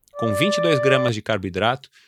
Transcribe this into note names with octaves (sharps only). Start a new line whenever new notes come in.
D5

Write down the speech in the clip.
com 22 gramas de carboidrato,